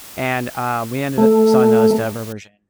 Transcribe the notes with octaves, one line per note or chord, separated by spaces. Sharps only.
A3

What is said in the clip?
And um, we ended up selling those to Berberjin.